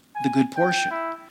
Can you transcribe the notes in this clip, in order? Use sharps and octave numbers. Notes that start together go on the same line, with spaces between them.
G#5
G5
E4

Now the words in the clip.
the good portion,